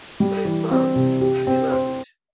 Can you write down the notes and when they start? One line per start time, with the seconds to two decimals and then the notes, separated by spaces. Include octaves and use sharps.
0.20 G3
0.45 E3
0.71 C4
0.96 C3
1.21 G4
1.47 C4
1.72 C5